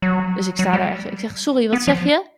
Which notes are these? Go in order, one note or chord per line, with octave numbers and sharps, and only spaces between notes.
F#3
F#3
G3
B3
F3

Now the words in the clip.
Dus ik sta daar, ik zeg, sorry, wat zeg je?